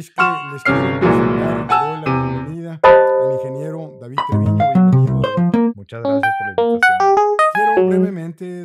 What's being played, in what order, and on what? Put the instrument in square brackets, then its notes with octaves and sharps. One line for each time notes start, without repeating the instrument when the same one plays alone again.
[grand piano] F#5 C6 C#6 F6 E7
G1 C3 C#4 F6 C7
C2 A#2 E3 F#3 G#3
F#5 G#5 A5 E6
E2 C3 D#7
[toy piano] G4 C5 D#5 A5 B5 D#6
[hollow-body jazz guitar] B5
G#2
G#2
F5
F#3
C3
C2
C5
F3
A#3
[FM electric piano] C#4
G5
A#3
F#5
G4
G#4
D#5
G#5
F#3